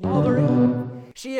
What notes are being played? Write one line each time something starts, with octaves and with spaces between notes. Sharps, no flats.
F#2
D3
B2
D3
B2